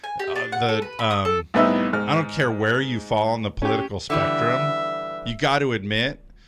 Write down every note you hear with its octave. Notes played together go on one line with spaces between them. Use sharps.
G#5
G4
D4
F#5
A4
B4
B5
D#6
A4
C2 A2 B3 D#4 E5 E6
G#2 F6
C#4 G4
D3 E3 G3 E5